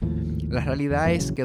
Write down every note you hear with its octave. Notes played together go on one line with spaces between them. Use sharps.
G#1 D#2 A2 F3
E2
A1 F2 G#2 A#3
A#1 C#3 E3 F#3